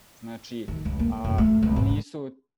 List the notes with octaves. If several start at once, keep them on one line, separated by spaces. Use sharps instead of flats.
D#3
C#2
A#3
F#2
A3
C#2
G#2
D3